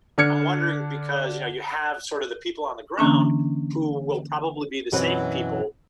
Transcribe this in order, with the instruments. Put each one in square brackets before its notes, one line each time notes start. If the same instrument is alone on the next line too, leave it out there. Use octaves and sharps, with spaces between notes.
[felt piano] D3 D4 F6 G#6 C#7
[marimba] D3 E3 A#3 C#4 D4
[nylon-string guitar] F#2 B2 E3 F#3 C4 B4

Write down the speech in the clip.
I'm wondering because you know you have sort of the people on the ground who will probably be the same people